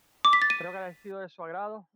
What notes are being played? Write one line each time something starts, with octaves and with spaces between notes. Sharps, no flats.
D6
B6
A6
D#7